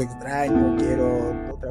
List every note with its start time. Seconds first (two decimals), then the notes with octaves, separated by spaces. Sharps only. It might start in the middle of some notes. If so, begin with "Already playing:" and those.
Already playing: B2
0.47 A2
0.55 B2
0.77 D3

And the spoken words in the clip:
extraño, quiero otra